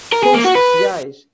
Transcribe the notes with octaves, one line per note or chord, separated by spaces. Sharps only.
A#4
G#4
A#3
F#4
B4